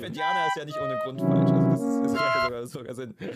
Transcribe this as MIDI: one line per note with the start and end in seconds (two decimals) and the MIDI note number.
0.18 0.52 79
0.18 0.52 83
0.72 1.05 75
1.17 1.73 48
1.17 1.73 51
1.17 1.73 52
1.17 1.73 54
1.17 1.73 61
1.17 1.73 64
1.75 2.15 58
1.75 2.15 61
2.15 2.46 76
2.15 2.46 84
2.15 2.46 89